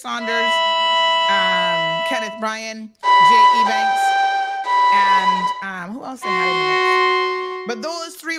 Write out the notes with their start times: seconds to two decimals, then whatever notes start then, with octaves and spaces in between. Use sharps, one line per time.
0.22 E5 B5
3.04 B5
3.69 G5
4.66 B5
6.25 F#4 C6